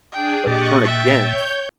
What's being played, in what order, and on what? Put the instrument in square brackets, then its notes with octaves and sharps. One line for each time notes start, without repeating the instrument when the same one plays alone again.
[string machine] D4 G#4 [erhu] G5
[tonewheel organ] A#2 A6 [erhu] G4 [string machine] D#5 C#6 F#6
[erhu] E5 [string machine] G5
[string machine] C#5 G6